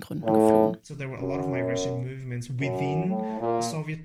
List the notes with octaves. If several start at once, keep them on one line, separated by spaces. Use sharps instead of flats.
A2
F#2
F#2
A2
A#2